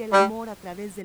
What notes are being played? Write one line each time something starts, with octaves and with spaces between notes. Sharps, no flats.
G3